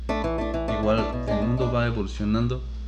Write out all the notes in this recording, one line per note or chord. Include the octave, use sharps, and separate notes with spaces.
A3 D4
E3
A3 D4
E3
A3 D4
E3
A3 D4
B2
G#3 D4
B2
G#3 D4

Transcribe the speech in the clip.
igual el mundo va evolucionando